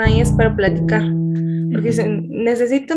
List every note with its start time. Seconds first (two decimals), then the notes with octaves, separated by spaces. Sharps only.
0.05 A#1 F2 D3 G#3
0.67 E3